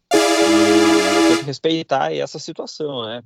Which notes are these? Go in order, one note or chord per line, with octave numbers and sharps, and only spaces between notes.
E4 G#4 D5 F5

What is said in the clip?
E eu tento respeitar essa situação, né?